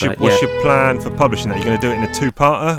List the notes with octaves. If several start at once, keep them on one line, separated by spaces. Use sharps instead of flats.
E2 B2 G#3 B4
A4
A4